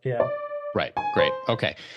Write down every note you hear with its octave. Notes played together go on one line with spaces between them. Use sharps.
D5
G#5
C5